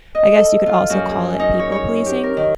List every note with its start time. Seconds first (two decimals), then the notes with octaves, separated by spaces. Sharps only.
0.15 D#5
0.38 A4
0.66 F4
0.90 F#2
1.11 G#4
1.39 D#4
1.59 C#5
1.72 C#5
2.06 G4
2.23 A#4
2.37 D#3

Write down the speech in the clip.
I guess you could also call it people pleasing.